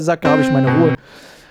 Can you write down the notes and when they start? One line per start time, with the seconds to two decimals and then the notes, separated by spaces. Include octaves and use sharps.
0.25 C4
0.67 B2